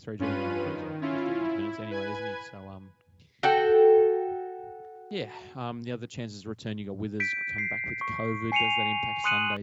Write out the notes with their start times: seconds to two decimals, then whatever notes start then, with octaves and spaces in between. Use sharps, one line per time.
0.19 G2 C#4 F4 B4 D#7
0.65 D#3
1.02 C#4 E4 F4
1.44 E4
1.91 B4 G#5 G#6
3.43 F#4 A4 G5
7.20 G6 B6 D7
7.58 C7
8.01 C#6
8.52 G#5 C7 C#7 D#7 F7
9.24 C6 D#6 F#6 C#7 D#7 F#7